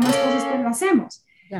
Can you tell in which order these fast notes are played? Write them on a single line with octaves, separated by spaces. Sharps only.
C4 A4 C#4 A#3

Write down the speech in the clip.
más cosas, pues lo hacemos.